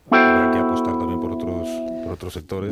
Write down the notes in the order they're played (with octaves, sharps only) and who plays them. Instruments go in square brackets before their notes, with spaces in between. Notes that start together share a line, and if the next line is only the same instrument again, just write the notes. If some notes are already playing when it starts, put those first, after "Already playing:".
[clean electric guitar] B3 E4 F#4 A4 C5 G5